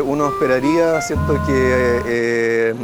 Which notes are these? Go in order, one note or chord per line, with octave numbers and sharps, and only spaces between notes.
G4
E4
F5
E2 D3 G#3